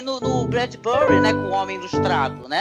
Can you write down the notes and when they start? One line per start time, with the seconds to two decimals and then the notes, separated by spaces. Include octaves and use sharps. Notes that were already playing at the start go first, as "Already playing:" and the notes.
0.22 E1 E2 C3 E3 A4
0.93 D5
1.01 C5
1.08 G1 G2 D3 B4
1.93 G1 G2 D3 A4